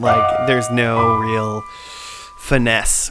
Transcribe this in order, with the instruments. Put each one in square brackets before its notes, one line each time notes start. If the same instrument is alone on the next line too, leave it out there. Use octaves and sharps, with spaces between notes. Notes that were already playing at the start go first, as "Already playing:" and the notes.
[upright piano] D#5 F5 F#5 D6
B5 D6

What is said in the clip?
like there's no real finesse